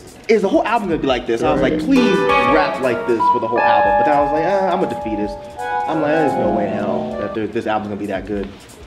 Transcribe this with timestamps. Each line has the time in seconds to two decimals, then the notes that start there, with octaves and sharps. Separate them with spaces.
1.52 F3 D#4
1.96 G4 A4 B4
2.29 C#4 D#5 D6
2.48 C#5
2.64 E5
2.91 A#4
3.19 B5
3.56 D5 G#5 A5
5.58 B4 F#5 G#5
5.89 C3 C#4
6.07 C3 C4 F#5 G#5
6.29 F3 G3 A3
6.62 B2 D#3 A3
7.12 D5